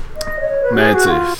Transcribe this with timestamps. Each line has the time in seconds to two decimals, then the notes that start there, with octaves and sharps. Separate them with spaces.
0.16 D#5
0.40 C#5
0.63 B4
0.74 F#4
0.78 G#4
0.94 F#4
1.08 F4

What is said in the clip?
Mais tu sais,